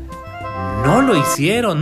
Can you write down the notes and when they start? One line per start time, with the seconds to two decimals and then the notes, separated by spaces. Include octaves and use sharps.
0.09 C5
0.23 E5
0.33 F5
0.43 C5 E5
0.53 C4 G4
0.83 C#5 F5
1.08 C#5
1.14 C5 E5